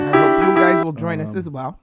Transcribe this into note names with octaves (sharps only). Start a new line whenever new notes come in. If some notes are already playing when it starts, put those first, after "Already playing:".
Already playing: D4 F#4
E4 G4
E4 G4
E4 G4